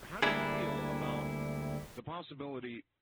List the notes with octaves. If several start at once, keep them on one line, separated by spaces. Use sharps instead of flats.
D2 G3 A#3 D4 E4 G#4